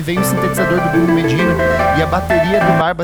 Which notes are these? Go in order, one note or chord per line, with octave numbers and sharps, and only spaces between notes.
C2 C3 G3 A4 D5
A4 D5
C5 E5
D5 G5
E4 A4
E4
E4 A4
E2 C3 A3 G4 C5
C5 E5
E5
D5 G5
E5 A5
E5
A2 E3 C4 D5 G5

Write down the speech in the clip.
vem o sintetizador do Bruno Medina, e a bateria do Barba,